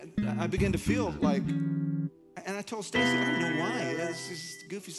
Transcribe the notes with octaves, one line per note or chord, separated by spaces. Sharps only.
A#2 G#3
C#2 G2 A#2
D2 G#2 D4
D2
F#3 G#3 A3 C#4
D#3 F3 C4 C#4
C3 E3 B3 B4 F5 B6 G7